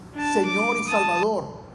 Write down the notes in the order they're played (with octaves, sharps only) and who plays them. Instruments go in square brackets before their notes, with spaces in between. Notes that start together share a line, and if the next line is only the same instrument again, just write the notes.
[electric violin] D4 A5
D6
A5 D#6